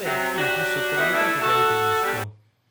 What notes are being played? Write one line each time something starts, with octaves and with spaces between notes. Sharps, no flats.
C3 F#3
F#3 D4 F#4 G4
G3 B3 E4 F#4 D#5
A3 D4 E4
F#4 A4
B2 D3 G3